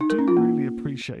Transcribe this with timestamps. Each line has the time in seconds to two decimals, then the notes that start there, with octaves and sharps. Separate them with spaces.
0.01 D#4
0.10 A#4
0.19 C#4
0.28 F4
0.37 A#3